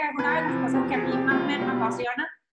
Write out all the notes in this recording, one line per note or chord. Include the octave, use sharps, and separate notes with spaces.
E2 B4
C3 F3
E2 G4
G#4
C3 F3
G4
C#2 F4
B2 G3